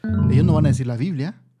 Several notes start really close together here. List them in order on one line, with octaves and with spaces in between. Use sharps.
A3 F#2 G3 D3 B2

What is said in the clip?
Ellos no van a decir la Biblia,